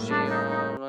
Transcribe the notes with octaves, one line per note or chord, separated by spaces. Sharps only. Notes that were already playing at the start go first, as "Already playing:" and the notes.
Already playing: A2 G3 A#3
D4
D#4
D#4